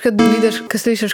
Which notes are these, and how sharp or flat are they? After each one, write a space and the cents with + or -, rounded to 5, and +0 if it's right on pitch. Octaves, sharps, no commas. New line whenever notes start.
A#3 +0 E4 -40 A4 +0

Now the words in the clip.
kot vidiš, ko slišiš